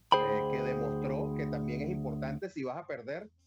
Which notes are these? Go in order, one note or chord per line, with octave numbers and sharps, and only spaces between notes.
D2 G#4 C5 G5 B5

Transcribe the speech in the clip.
eh, que demostró que también es importante si vas a perder